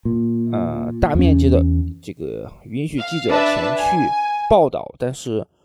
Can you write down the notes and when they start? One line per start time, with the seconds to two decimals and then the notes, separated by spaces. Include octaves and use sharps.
0.05 A#2
1.15 E2 C#4
2.98 F5
3.29 D4 B4 E5 A5
3.77 G#5